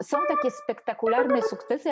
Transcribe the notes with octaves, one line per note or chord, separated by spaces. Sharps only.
D5
E5
B4
C#5
A4